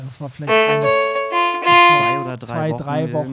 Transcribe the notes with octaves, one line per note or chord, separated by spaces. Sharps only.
A3
C#5
F4
F4